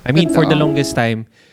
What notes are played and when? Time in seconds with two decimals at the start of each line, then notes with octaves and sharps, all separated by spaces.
0.14 D#4
0.24 C#4 E4
0.60 E4 G#4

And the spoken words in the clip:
I mean, for the Totoo. longest time,